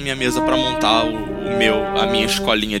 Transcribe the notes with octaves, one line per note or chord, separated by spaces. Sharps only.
D#4
G3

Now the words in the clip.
minha mesa para montar o, o, meu, a minha escolinha